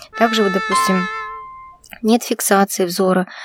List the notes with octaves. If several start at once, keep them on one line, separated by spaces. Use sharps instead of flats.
A4
C6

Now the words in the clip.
Также вот, допустим, нет фиксации взора,